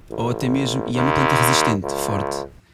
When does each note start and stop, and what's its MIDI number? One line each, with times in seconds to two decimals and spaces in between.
0.10 0.88 33
0.94 1.71 39
1.83 2.42 37